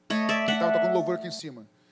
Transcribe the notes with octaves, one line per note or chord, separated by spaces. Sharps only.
A3 C#5 D#5
D5 E5
A3 E5 F#5